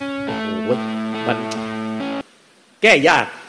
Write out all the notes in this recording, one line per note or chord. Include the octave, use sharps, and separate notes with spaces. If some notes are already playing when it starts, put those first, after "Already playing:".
Already playing: C#4
A3
A2
A3
A2
C#4